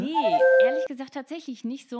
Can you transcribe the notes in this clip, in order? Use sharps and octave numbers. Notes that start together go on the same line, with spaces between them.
A5
E5
F5
C5